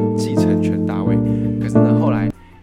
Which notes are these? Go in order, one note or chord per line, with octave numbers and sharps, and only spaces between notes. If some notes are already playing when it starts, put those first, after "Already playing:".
Already playing: A2 G3 A#3 D#4 A4
G2 F3 A3 D#4
C2 A#2 G3 A#3 D4
A#2 A3 D4